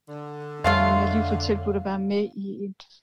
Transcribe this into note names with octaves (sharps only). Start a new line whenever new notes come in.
D3
F2 G#3 A3 F4 C#5 F5 F#5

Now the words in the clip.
Øh, Men jeg har lige fået tilbudt at være med i et